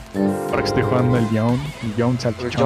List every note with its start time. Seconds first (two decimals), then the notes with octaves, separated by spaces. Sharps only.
0.14 G2 D3 G3 C4 F4 A#4
0.54 G#2